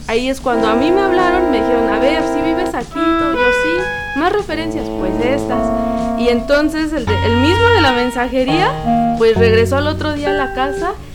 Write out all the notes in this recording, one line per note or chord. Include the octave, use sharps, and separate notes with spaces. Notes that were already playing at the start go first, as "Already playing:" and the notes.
C4 E4 A#4
E4
B4
G#5
A2
D#4
A#3 C4 E5 C#6
F#2 A#4
D#3 G#4
A#3
F#2
G4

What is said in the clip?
Ahí es cuando a mí me hablaron, me dijeron, a ver, si vives aquí, todo. yo sí, más referencias, pues estas. Y entonces el, de, el mismo de la mensajería, pues regresó al otro día a la casa